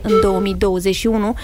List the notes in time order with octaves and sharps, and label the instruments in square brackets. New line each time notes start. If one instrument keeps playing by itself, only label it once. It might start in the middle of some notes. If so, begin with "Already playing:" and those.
[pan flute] A4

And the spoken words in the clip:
în 2021